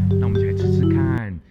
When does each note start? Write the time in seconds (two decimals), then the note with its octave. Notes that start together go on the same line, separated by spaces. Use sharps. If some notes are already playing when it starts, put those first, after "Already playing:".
Already playing: G2 D3 F#3
0.11 G4
0.35 G4
0.60 G2 D3 F#3 F#4
0.83 E4